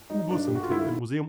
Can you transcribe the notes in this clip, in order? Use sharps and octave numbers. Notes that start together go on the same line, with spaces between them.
F#3 D#4
G2 D4
G2 G4
F#4
F4
D#3 E4